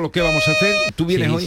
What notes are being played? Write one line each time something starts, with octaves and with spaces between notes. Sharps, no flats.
D#5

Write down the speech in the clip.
lo que vamos a hacer. ¿Tú vienes Sí, hoy?